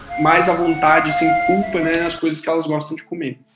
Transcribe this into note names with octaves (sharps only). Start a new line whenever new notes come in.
F5
F#5
F5
E5
E5
E5